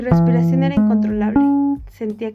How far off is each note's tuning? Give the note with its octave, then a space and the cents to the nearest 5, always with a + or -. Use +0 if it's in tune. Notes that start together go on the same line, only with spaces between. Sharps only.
E3 +30
G#3 +35
C#4 +25